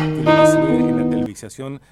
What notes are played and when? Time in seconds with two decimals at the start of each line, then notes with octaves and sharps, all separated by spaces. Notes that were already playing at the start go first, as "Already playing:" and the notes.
Already playing: D#3
0.26 D#4 E4
0.70 B3